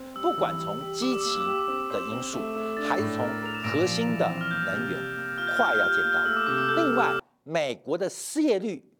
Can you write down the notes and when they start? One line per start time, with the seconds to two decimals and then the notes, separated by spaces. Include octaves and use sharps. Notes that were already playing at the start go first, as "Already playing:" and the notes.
Already playing: C4
0.16 G3 E6
0.37 E3
0.59 G3
0.81 G4
1.02 G3 D6
1.12 E6
1.21 A#3 D6
1.31 E6
1.40 D6
1.46 G4 E6
1.59 D6
1.68 C4
1.90 C5 D6
2.12 C4
2.33 A3
2.55 A3
2.77 D4 A6
2.99 A2
3.20 A#4
3.42 A#4 F7
3.55 E7
3.64 A#2 A#6 D7
3.86 F3
4.08 E3
4.29 C4
4.41 F6
4.51 A#3 G6
4.73 C3
4.95 G3
5.16 A#3
5.38 F4 F6
5.47 G6
5.57 F4 F6
5.66 G6
5.75 F6
5.82 G3 G6
5.94 F6
6.02 A#3 G6
6.12 F6
6.25 A3 E6
6.36 D6
6.47 C3 D6
6.58 E6
6.69 A4 G6
6.91 G3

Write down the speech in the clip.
不管从基期。的因素还是从核心的能源快要见到了。另外，美国的失业率